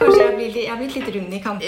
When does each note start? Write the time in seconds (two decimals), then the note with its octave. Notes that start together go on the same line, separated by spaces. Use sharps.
0.01 A#4
0.07 G4
0.14 G#4
0.20 D#5